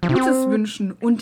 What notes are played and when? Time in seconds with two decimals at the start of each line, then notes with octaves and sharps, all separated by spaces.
0.03 F3
0.09 C3
0.16 C4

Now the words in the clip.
Gutes wünschen und